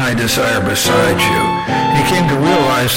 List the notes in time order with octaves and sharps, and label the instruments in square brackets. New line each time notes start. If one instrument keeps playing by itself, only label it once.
[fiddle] C4
[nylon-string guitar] C#3 F3 [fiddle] B3 B4
[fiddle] A5 C#6
[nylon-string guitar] D2 C3 E3 [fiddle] A#4 A5
[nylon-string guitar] E2 D3 [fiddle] D4 F5